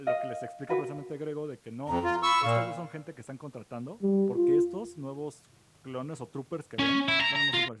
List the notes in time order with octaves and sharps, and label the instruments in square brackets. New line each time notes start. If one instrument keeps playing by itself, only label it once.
[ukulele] D#5 F5
F4 F#4 B4
[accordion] F2 [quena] A#5
[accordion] F4
[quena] B5 [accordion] C#6 E6
[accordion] A#2 [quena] F5
[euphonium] G3
F4
[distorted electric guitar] C#4
E4
A#5
A#5
F4